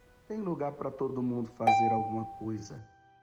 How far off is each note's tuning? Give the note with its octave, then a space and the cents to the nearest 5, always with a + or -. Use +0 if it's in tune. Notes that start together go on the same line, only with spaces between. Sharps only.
G5 +5